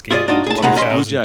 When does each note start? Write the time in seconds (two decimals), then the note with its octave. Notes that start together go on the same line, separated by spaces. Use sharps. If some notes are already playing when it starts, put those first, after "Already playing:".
0.11 E4 F4 G#4 A#4 D5 D#5
0.28 D4 D#4 F4 F#4 D#5
0.46 G#4 A5
0.62 C2 G#3 D#4 F#5 A#5 B5
0.76 C#4 B4 D#5 B5 C6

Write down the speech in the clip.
game in Columbus 2002. Blue